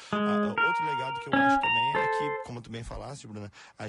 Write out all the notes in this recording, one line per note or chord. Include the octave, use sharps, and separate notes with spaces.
G#3
A#4
C#4 G#5
A#5
A4 C5